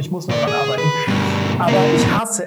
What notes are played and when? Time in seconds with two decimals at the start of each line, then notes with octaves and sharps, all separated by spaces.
0.29 A#2 D5
0.48 G#4
0.78 B4
1.08 G2 B2
1.68 C#3 A#3
1.97 F2 B2